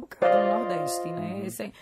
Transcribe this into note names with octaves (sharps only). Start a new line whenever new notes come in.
F4 C5 D5 D#5 F5